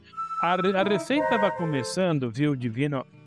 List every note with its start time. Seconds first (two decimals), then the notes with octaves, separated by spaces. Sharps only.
0.14 E6
0.78 D#4 E4
1.14 B4 C5 D#5 A#5
1.54 A4 C5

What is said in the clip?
A, a recém estava começando, viu, Divino,